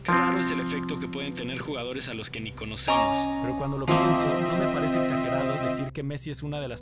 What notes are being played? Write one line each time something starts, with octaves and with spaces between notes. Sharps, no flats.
F3 C4
C#4 D#5 G#5 A#5 C#6 D6
D#3 F3 A#3 C4 F4 D#5 E5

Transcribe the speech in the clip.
Qué raro es el efecto que pueden tener jugadores a los que ni conocemos. Pero cuando lo pienso, no me parece exagerado decir que Messi es una de las